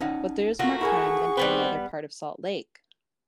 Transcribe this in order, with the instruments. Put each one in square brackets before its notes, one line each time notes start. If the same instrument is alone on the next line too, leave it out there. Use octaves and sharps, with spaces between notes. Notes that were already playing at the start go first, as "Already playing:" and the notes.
[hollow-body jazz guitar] C#4 D#4 F#5
[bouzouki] A3 A#3 F#4 [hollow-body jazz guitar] F4
[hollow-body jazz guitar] E4 A#4 G#5 [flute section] G#4 F#5 C#6
[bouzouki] G3 B3 B4 [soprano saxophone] C4